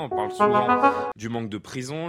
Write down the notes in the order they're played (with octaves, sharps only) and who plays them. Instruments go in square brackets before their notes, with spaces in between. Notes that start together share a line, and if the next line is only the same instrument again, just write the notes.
[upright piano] F#4
[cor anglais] G#3 [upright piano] G#4
[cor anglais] G#3
[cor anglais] B3 [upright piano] B4
[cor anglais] C#4 [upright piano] B4